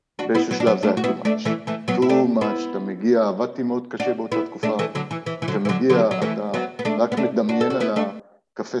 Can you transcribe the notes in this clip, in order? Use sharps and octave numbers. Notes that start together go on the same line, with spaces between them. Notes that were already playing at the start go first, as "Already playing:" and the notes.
D4 F#4
B3 E4
F#3 B3
D4
F#3 B3
A3 D4
F#4
B3 E4
A3 D4
E3 A3
E3 A3
F#3 B3
E4
A3 D4
B3 E4
D4 F#4
B3 E4
A3 D4
E3 A3
D3 F#3
E3
E3
E3
D3 F#3
E3
D3 F#3
D3 F#3
F#3
E3 A3
F#3 B3
B3
A3 D4
B3
A3 D4
D4 F#4
A4
F#4
B3 E4
A3 D4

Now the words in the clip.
באיזשהו שלב זה היה too much. too much, אתה מגיע, עבדתי מאוד קשה באותה תקופה, אתה מגיע, אתה רק מדמיין על הקפה